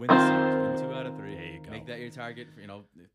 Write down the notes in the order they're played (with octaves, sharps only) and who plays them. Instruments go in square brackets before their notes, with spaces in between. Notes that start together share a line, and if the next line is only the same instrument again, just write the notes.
[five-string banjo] D#3 C4 F4 C5